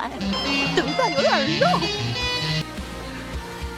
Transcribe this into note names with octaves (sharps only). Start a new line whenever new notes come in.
G3
C6
C#4
E3
F5
A3
D3
F3
G#4
A#2
B4
D#3